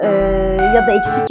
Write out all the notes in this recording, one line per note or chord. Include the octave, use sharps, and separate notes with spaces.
E3 C4
F1
F#5
A2 D3 A3 G5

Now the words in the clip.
e, ya da eksik